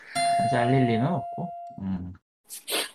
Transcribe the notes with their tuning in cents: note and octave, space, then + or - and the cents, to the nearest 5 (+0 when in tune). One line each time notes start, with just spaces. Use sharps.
F5 -15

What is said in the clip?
잘릴 리는 없고. 음.